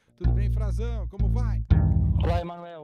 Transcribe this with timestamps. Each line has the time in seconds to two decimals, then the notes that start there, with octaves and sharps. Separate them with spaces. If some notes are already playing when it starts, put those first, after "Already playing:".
0.24 A#1
1.19 A1
1.70 B1 E2 G2 D#3